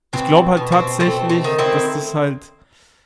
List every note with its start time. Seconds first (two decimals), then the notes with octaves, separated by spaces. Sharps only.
0.13 B2 C4
0.57 B2
0.72 C4
1.00 A3 C4
1.29 C4
1.44 D#3
1.58 C4 E4